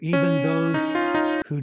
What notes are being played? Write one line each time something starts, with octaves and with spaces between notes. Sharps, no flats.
C#4
D#4
F4
D#4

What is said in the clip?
even those who